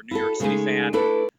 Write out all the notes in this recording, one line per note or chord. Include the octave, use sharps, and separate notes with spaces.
E4 F#4 A4
C#3 G#3 A3 C#4 D#4 G#4
A3 D4 E4 A4 B4